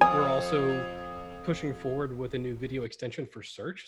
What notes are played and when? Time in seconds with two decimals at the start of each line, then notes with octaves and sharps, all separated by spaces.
0.01 F2 G#5 D#6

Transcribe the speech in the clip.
We're also pushing forward with a new video extension for search.